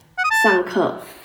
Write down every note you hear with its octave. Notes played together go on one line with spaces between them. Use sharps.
F#5
D#6
A5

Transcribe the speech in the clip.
上课，